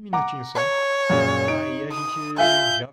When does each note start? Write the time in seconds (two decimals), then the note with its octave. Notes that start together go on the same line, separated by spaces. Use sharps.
0.13 F#5 A#5 D6
0.56 C#5
1.10 F#2 A#2 C#3
1.48 D#4 D7
1.92 D#6
2.38 F4 E5 G#5 G6